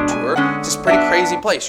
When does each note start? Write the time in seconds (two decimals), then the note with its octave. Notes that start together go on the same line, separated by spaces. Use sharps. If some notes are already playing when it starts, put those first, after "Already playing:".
Already playing: B2 G#3 D4
0.11 G#5
0.36 D3 G#3 C#4 F#5
0.87 F#3 B3 D4 E5